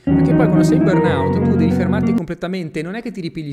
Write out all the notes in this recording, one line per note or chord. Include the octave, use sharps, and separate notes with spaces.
E2 D#3 F#3 C#4
D#4
D#4
D#4
E4
A#4
F#2 C#3 F#3 B4
A#4
B3
G#3
A#3
A#3
B3
B3
A#3